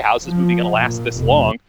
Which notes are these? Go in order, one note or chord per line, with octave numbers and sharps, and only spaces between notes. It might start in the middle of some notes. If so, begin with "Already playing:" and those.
F3
A#2
F1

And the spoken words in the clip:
How is this movie going to last this long?